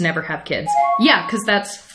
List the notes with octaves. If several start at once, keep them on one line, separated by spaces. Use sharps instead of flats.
G#5
F5
C#6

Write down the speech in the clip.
never have kids? Yeah, because that's